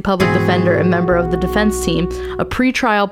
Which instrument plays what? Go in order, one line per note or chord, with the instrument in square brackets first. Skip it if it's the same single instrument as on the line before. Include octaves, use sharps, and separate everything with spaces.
[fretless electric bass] G#2 B2 [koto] E3 C4 G#4 [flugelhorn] F#4
[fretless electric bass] B1